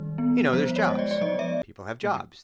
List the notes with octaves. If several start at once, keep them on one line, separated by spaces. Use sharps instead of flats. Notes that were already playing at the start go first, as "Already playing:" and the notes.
Already playing: D#3 G3
B3
F3 C5
C#5
G#3 D#5
D5
D5
F3 D#5
E5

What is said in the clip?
you know, there's jobs. People have jobs.